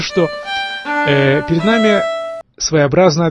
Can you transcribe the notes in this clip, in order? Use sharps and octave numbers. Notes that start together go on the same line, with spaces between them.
D5
G5
D4
E5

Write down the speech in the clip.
что э, перед нами своеобразная